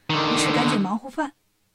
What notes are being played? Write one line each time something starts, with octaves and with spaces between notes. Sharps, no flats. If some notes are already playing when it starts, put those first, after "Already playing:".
D3 D#3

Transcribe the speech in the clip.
于是赶紧忙活饭。